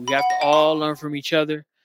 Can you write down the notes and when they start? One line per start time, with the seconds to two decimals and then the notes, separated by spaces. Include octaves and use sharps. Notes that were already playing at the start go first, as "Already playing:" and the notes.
0.08 B5
0.19 F#5
0.30 A#6
0.41 G5
0.53 C6